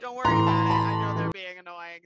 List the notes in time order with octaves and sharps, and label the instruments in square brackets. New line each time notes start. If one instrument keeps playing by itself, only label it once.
[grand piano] A2 E3 A#5 C6
A5 B5
A5 B5
E3